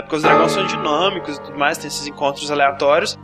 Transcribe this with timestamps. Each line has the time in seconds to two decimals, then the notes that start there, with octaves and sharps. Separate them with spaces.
0.23 D#2 G#4 A4 D5 D#6